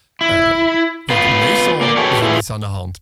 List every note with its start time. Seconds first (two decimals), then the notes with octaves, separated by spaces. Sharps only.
0.21 E4
1.10 B3 F4 B4
1.81 A#3 D5
1.97 F#4 G#4 A4 B4 C#5 G5
2.22 E4 F4 G#4 B4